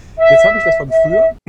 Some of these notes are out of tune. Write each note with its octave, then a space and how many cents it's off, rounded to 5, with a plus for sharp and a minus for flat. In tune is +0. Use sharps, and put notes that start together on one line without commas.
E5 -5
E5 -25